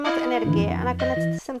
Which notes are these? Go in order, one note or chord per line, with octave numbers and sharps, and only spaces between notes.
E4 D#5 F5
A2 D3 E3
F2
D#5
E3